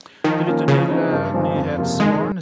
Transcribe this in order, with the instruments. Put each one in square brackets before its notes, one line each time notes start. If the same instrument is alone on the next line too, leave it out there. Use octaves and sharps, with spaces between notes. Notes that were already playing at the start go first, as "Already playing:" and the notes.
[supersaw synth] D#3 [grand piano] F3
[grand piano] A#3 C#4 F4
[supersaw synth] C#3 [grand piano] F3
[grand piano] C4 D#4 G#4
G2
F3 G#3 C4 D#4
F2
C3 F3 A#3 F4
[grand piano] D#3 [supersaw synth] G#3